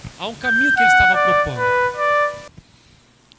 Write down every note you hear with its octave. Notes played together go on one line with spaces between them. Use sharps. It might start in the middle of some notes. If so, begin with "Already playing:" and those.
G6
F#5
D5
B4
D5